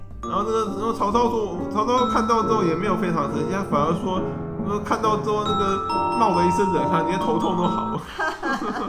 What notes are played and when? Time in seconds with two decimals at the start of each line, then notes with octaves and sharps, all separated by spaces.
0.23 A#2 D6
0.67 G3 C#4
1.11 A#2
1.54 G3 C#4
1.98 D2 E6
2.41 C#3 F3 A#3
2.85 D2
3.29 C#3 F3 A#3
3.72 E1
4.16 E2 C#3
4.59 E1
5.03 E2 C#3
5.46 F2 E6
5.68 D6
5.89 E3 G3 D4 F4 A#5
6.12 A#5
6.34 F2 A#5
6.77 E3 G3 D4 F4
7.20 A1 C#6
7.42 D6
7.58 D6
7.64 A2 G3 E6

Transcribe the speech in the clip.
然后那个，然后曹操说，曹操看到之后也没有非常生气，他反而说，那看到之后那个冒了一身冷汗，连头痛都好了。